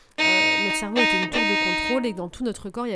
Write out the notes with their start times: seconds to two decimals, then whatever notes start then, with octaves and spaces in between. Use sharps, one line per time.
0.18 D#4
0.96 D#4
1.34 D#4